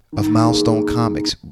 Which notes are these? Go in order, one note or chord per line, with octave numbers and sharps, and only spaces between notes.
D#3
A#3 D#4 G#4